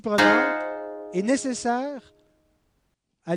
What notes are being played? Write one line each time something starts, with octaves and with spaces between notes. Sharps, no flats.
D#4 F4 G#4 C5 F#5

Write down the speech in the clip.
prenante et nécessaire à